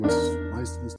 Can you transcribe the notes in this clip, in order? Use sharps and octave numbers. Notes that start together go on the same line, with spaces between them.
E2 D4 A#4